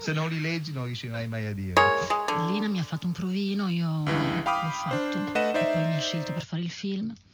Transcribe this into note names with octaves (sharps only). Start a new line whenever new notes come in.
G#3 A#3 C#5
G#3
D3
C#2 G2 E3
F5 G5 B5 D6 D#6 F6
D4 C5
A3 B4 D#5 F#5 E7
D#4 C5 D5 E5